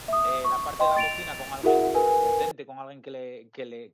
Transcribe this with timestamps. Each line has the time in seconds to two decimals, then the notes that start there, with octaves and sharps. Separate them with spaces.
0.08 E5 D#6
0.44 C#6
0.79 D#5 G5 C6
0.97 A6 D7 F7
1.63 E4 F#4 G#4 A#4 E5 F#5
1.94 A#4 B4 G#5